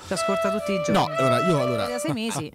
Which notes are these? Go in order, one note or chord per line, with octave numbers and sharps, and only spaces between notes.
E5
D5
E5
D5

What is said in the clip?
Ci ascolta tutti i No, giorni. allora io allora. Da sei mesi.